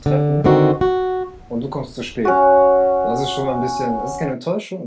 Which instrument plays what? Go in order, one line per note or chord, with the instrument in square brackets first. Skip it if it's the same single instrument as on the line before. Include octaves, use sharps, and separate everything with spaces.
[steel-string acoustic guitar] D3
D3 D#3 C4 D#4 F#4
F#4
[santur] C#4 F#4